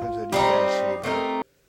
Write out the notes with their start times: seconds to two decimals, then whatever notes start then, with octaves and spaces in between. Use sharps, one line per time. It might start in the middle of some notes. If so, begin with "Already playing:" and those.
Already playing: F4
0.32 G3 C4 D#4 G4
1.03 A3 C4 D#4 A#4